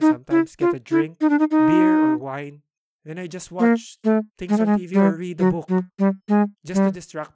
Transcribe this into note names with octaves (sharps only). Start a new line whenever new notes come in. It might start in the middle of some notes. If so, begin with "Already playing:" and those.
D#4
E4
F4
E4
D#4
D4
D#4
D#4
A#3
A3
G#3
A3
G#3
G3
F#3
F#3
G3
G#3
G3